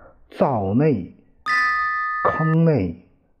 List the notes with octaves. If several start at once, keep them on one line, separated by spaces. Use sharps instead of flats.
D#6 A6 B6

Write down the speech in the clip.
灶内、坑内，